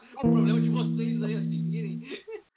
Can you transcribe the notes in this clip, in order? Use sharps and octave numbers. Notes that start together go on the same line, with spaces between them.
E3 A#3